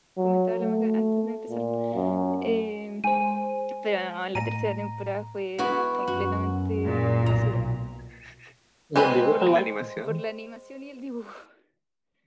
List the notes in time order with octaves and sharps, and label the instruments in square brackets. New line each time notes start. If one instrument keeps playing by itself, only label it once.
[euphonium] F#3
A3
A#2
F#2
[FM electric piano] G#3 C5 [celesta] G#5 D#7
[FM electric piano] A2 A#5 [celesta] D#7
[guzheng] B3 E4 F#4
[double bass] F#2 [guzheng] F#4
[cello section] A#2
[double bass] B1 [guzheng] A#5
[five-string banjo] G#3 C4 B4 B5